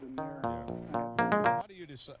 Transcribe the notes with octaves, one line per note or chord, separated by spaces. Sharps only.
D#3
A#2
A#1
A#2
A#1 A#3
G#3
A#2 A#3